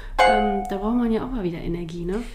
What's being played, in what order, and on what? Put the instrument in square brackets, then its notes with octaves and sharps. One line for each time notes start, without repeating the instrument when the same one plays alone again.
[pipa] G#4 C5 F5 F#5